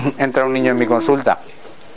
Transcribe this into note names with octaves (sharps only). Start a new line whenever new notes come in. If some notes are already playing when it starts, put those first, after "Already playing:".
G4
E4
G4
E4